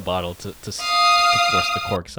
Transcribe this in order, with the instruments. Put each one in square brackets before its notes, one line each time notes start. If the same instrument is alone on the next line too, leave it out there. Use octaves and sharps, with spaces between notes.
[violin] F5 D#6